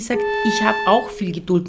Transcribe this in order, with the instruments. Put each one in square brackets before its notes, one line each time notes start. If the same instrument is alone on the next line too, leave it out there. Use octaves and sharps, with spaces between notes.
[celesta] G#4 [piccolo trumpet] A5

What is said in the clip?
sagt, ich habe auch viel Geduld